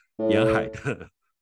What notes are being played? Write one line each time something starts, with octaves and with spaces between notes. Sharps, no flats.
A2